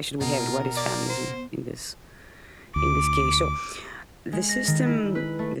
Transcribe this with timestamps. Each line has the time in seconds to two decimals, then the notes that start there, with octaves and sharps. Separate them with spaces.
0.21 B2 F4 A#4
0.77 A#3 D5
1.10 C5
2.76 D2 D6
4.33 G#3
4.49 A#6
4.67 D#3
4.86 E4
5.15 B4
5.39 A3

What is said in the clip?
should we have it? What is feminism in this, in this case? So, the system, the